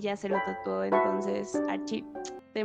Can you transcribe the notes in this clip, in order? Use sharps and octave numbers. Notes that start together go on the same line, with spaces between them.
A4 C#5 G5 B5
F#4 B4 E5 A5 C#6
D4 G4 D5
F#4 C#5 G5